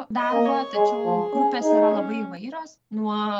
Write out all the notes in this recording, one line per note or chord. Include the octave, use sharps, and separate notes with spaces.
D#5
A#3
C#5
G#3 G#4
F3
C#4
D#4 G#4
C#4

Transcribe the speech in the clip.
darbą, tačiau grupės yra labai įvairios, nuo